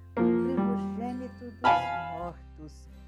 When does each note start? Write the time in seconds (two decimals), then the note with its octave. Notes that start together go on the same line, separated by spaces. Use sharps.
0.17 F3 A#3
0.57 G3
1.64 F5 G#5 A5 B5 F6